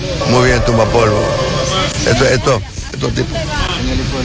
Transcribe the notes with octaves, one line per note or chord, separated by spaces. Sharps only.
A2 E3 A3 C4 C#5
D5
C#5
D5
C#5
C3 F3 G#3 C5
C#5
D5
C#5
C5